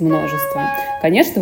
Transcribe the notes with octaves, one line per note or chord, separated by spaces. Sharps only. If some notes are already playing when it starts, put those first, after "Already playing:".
C#5
G#5